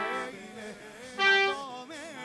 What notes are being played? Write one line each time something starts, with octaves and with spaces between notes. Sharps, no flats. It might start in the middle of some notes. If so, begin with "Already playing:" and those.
Already playing: A3 E4 G4
G4